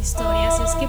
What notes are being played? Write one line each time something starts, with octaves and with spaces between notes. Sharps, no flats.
E4